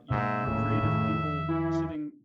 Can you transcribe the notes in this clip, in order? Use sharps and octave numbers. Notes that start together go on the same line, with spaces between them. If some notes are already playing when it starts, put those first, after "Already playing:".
G#2 B2 A#3 E5
D#1 A2 C#3 A#3 C#4
F2 A2 D#3
E3 E4